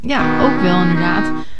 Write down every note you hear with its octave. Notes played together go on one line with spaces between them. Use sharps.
B2 D#3 B3
C#4
D#4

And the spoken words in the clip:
ja, ook wel inderdaad.